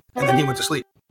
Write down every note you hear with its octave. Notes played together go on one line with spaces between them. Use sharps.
B3
C#5
G4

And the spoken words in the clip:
and then he went to sleep.